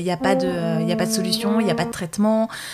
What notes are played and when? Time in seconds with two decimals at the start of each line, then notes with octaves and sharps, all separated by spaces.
0.21 C4
0.55 A3
1.38 A#3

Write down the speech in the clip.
n'y a, pas de, euh, a pas de solution, il n'y a pas de traitement,